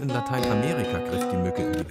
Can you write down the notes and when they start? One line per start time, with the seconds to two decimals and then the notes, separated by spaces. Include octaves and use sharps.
0.09 C#4
0.38 B2
0.84 D#5
1.12 B3
1.57 D#4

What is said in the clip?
in Lateinamerika griff die Mücke in die